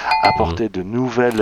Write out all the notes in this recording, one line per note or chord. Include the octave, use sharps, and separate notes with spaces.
F#5 A5
F#5 A5